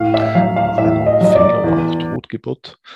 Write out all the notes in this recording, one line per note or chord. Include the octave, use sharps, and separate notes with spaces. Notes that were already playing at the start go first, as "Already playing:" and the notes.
Already playing: A2 F5
E5
F#3 F5
F5
A2 E5
D#5
F#3 D#5
D5
E2